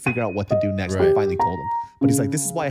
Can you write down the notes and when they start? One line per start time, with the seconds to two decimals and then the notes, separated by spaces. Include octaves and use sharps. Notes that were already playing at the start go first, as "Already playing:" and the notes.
0.06 D#7
0.51 D#5
1.00 G4
1.40 A#5
2.01 C#3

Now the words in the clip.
figure out what to do next. And they finally told him. But he's like, this is why I